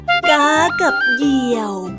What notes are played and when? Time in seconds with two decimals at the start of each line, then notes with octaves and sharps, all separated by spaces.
0.08 F5
0.23 F5
0.38 A5
0.69 F6
1.01 G6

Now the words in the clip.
กากับเหยี่ยว